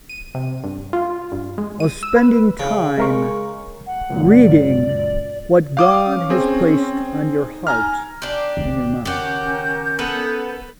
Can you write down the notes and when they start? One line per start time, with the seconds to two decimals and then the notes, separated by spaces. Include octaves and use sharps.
0.09 D#7
0.35 C3
0.64 G2
0.93 F4
1.32 G2
1.58 G#3
1.80 D#7
2.03 E6
2.16 B4
2.60 C#3
2.98 G#3 A#4 C#6
3.86 F#5
4.10 C#2 F#2 A#2
4.29 D5
5.77 F5 D6 D#6
6.06 C#4
6.30 C4 G#4
7.27 D#4
7.67 G#5 A#5 F6
8.22 D4 G4
8.57 D#2 C#3
9.05 C#4 F#4 G4 A#4 G6
9.99 B3 A4 B4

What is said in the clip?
of spending time reading what God has placed on your heart and your mind.